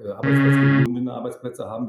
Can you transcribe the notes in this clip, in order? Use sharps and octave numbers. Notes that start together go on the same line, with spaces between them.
C#3